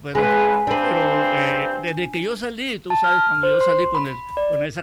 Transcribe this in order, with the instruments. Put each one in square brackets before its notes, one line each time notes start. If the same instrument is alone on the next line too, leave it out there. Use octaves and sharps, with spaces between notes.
[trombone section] A1 B4 [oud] G#3 [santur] G#5 B5
[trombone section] G2 C4 C5 [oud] D4 B4
[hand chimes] A5
F6
C5
C6
B5
D5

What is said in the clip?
buenas. Pero eh, desde que yo salí, tú sabes, cuando yo salí con, el, con esa